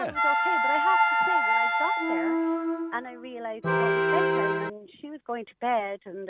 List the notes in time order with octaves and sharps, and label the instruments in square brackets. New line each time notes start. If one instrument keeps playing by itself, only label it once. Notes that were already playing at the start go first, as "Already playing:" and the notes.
[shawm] F5 [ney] A5
[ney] E4
[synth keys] E3 [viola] E4 A#4 [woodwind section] G4 C5